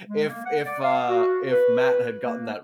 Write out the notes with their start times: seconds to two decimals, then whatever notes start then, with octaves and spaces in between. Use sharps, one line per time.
0.07 G#3
0.29 A#3
0.45 F#5
0.65 D5
0.83 F5
1.10 F#4
1.50 B4
2.22 A#3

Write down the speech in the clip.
if if uh if Matt had gotten that